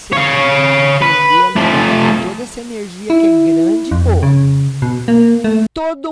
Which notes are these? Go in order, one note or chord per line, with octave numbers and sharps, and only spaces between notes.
C#5 F5
B4
F3 A3
E4
F2
C#3
B2
A#3
A3